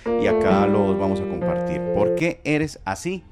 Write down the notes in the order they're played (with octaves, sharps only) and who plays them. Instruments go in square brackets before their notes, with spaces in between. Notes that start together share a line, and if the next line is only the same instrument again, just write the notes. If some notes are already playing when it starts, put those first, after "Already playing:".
[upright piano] A#3 [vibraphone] F4 A#4 D5 F5
[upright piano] A3
G3
F3
[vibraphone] F4 A4 C5